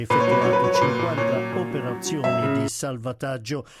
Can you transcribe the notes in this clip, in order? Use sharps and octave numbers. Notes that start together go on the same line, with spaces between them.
A#2 B4
C#5
F#3 B4
F#3 C#5
B4
F#3 C#5
B4
A#2
A#2
A#2 C#5
F#3
A#2
F#3
F#3
F#3
F#2 E5
C#3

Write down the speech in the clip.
effettuato 50 operazioni di salvataggio.